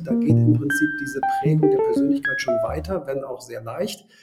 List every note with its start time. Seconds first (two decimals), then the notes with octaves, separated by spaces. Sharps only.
0.11 A#3
0.30 A#2
0.70 G6
1.23 G5
1.45 D#3
1.63 G4
1.79 A4
1.96 C#4
2.25 G#6
2.48 E5
2.68 D#2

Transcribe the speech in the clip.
Da geht im Prinzip diese Prägung der Persönlichkeit schon weiter, wenn auch sehr leicht,